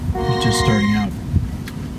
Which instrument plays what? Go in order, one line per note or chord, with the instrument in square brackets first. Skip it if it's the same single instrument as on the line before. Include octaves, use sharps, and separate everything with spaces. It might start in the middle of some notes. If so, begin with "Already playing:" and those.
[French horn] A#3 [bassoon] F#4 [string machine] C6 A#6 C7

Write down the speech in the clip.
He's just starting out